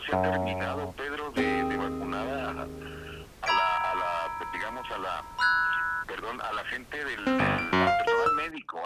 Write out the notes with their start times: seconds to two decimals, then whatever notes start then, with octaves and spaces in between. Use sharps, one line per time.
0.13 F#2
1.36 D#2 C4 G#4 D#5 F5 G5
3.46 A#5 B5 E6 G#6 B6 D7
5.39 B5 E6 F#6 G#6
7.27 C4
7.39 G1
7.58 D7
7.73 F#2
7.87 F5
8.07 A#4
8.26 E6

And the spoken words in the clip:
se ha terminado, Pedro, de, de vacunar a, a, la, a la, digamos, a la, perdón, a la gente del, del, al personal médico,